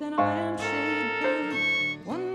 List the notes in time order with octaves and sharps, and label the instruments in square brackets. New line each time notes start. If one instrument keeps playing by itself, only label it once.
[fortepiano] G#2 F5 C#6
[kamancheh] A4 A#4
[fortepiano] C5
[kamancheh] C#6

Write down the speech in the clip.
and a lampshade crown. One